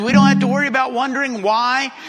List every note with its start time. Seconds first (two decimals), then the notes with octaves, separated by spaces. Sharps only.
0.09 B3
0.13 G3
0.18 D#3
0.22 C#4